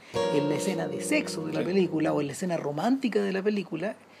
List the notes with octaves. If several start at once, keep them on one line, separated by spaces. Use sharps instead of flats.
G2 F3 A#4 C#5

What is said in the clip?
en la escena de sexo de la Sí. película o en la escena romántica de la película,